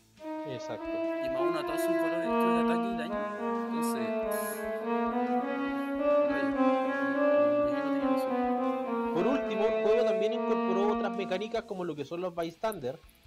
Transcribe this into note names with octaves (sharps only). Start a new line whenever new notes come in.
D#4
E4
F4
E4
A#3
G#3
A#3
A#3
A3
G#3
A3
A#3
B3
C#4
D4
C#4
C4
C#4
D4
C#4
C4
B3
C4
A#3
A3
A3
A#3